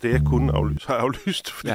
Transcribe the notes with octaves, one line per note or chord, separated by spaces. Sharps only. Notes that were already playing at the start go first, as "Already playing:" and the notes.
D2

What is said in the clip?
Det, jeg kunne aflyse, har jeg aflyst, fordi ja.